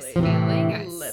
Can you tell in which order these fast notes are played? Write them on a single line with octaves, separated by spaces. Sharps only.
F3 C3 E3 A2